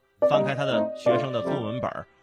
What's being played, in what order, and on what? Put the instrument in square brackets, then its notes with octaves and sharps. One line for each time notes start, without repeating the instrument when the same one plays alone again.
[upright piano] D5
[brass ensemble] G3 A#3 D#4 [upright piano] D#5
[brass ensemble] A2 A3 C4 D#4
[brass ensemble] A2 A3 D4 F4 [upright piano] D5
[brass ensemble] F2 C3 G3